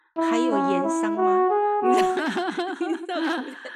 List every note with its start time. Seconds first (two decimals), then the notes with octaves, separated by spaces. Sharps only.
0.17 E4
0.51 C#4
0.84 E4
1.17 F#4
1.50 G#4
1.82 F#4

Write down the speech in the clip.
还有盐商吗？你知道吗？